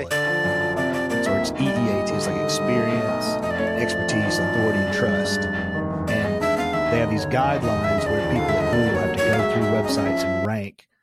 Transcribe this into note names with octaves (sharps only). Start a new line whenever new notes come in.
D3 D5
F3
F#2
F3
C3 D5
C3 D5
A#3 D5
D2 E5
B1
G3
D5
A#2 D#5
G3
D3
G#1
D3
G3
A3
B2
B1
A3
F2 D#5
D5
A3 C#5
D5
F3
F3
G#1
F3
F#2
F#2
G2
G#3
G2
G2
F1
F1
D#3
E2
B3 D5
G#3 D#5
D4 E5
B3 F5
D#2 E5
D#2 D#5
D3
C#5
D3
F1 D#5
D#2
D#5
F1
E5
C#3
D#5
F3 D5
D#2
D3 F5
E5
F1 D#5
A#3 D5
F#3
C#5
F#3
C#5
F#3
F5
G#3 E5
B1
E5
B1
D#5
C#4
D#5
F3 E5